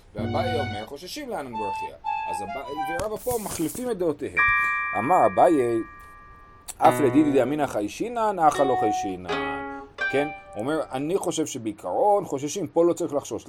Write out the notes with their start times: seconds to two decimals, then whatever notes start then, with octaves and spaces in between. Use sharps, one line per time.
0.18 A#1 G2 F#5
1.52 A5
2.04 G#5 A5
2.47 F5
2.63 B5
2.76 G5
4.37 C6 D6 G#6 A#6 D7
6.84 B2
8.54 F#4
9.29 C#4 D4 G#4
9.98 D5 G5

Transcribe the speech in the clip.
ואביי אומר חוששים לענן ברכיה. אז אביי ורבא פה מחליפים את דעותיהם. אמר אביי, אף לדידי דאמינא חיישינן, אחא לא חיישינן. כן? הוא אומר, אני חושב שבעיקרון חוששים, פה לא צריך לחשוש.